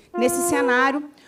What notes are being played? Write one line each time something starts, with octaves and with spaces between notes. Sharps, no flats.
F4
B4